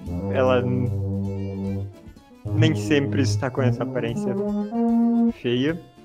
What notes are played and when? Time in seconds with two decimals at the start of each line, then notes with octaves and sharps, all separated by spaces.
0.07 F2
0.19 G2
2.45 G#2
2.55 A#2
2.66 G#2
3.58 A#2
3.77 C3
3.96 D3
4.15 G#3
4.26 G3
4.38 G#3
4.71 A#3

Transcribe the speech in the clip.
ela nem sempre está com essa aparência feia,